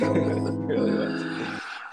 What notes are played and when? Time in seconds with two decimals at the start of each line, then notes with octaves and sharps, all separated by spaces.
0.01 G#2 E3 G#3 C4 D#4 B4
0.76 E3 G#3 C4 D#4